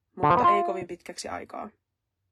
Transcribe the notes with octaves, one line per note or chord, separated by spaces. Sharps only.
D3
F3
B3
F4